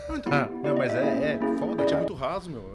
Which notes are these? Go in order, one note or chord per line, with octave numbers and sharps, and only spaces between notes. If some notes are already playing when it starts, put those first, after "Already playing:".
Already playing: D5
B3 E4 G4
B3 E4 G4 D5
D#5
E5
A#3 C#4 E4 G#4
A#3 C#4 E4 G#4
C#4 E4 G#4 D5
D#5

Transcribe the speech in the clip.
Não, então. não, mas é, é foda, A gente é cara. muito raso, meu.